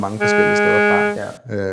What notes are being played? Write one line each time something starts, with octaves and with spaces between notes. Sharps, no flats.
G#3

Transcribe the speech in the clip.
mange forskellige steder fra. Ja.